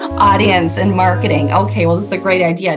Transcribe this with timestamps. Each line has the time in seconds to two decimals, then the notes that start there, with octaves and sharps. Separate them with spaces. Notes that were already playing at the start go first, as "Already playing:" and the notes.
Already playing: C#4 E4
0.11 E2
0.22 G2
0.35 G#2
0.55 G2
0.76 G#2 B3 D#4
2.02 A#3 C#4